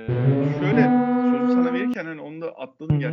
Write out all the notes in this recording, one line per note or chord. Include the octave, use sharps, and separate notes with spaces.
B2
C#3
D3
D3
B3